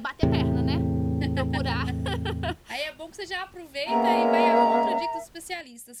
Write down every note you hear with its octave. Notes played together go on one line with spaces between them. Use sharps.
E2 A2 C3
G#3 A#3 B3 C#4 A#4 E5 A#5